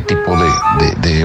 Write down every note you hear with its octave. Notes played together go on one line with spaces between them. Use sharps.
G#4
F#5 D6
A5 D#6 E6
G#4 G#5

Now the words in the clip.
tipo de,